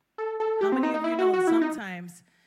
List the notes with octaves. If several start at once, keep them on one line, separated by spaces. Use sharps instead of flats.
A4
A4
G4
C4
D#4
D#4
E4
F#4
F#4
E4
D#4